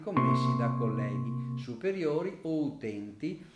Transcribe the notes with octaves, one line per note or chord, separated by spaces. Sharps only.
C3 A#3 C6 C#6